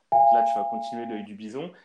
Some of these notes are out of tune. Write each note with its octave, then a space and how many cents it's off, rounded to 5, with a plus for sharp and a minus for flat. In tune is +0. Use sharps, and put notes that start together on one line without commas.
F5 -30 G#5 -35